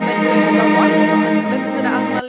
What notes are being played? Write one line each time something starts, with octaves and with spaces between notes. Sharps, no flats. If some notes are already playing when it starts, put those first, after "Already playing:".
Already playing: F3 G#3 D#4 A#4
A#2 G#3 C4 D#4 A#4